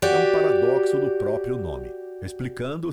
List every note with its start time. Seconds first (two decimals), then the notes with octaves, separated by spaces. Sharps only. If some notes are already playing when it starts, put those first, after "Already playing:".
0.02 F#4 G4 D5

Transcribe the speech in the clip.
é um paradoxo do próprio nome. Explicando,